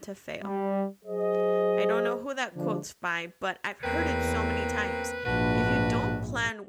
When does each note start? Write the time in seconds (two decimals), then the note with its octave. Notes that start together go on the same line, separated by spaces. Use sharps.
0.43 G3
1.05 F#3 G#4 C5 D#5
2.55 D3 F3 G#3 D4
3.84 E2 A#3 C4 B4
5.26 A#1 G#2 D4 F#4 B4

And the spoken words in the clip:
to fail. I don't know who that quote's by, but I've heard it so many times. If you don't plan